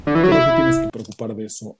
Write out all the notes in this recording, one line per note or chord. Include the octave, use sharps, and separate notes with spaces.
D3
E3
F#3
E4